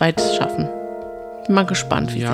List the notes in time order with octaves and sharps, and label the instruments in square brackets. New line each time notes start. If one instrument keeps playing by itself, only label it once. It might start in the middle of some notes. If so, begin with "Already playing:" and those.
[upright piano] G#3 A3 F4 A#4 D#5 E5